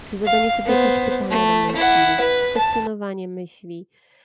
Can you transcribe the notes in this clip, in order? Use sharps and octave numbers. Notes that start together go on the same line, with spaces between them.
F5
B3 C5
A3
E4 F#5
B4
A5